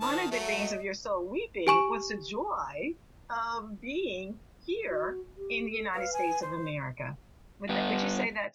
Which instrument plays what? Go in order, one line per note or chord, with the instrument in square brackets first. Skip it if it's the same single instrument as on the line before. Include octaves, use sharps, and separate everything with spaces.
[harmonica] D#3 A5 [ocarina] C5
[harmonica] F#3 A3 F#4 [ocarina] E5
[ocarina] D#5
[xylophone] G4 G#5 C#6 E7
[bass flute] F#4
G4
A4
[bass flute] B4 [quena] F5
[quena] G#5
C5
[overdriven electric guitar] G2 B3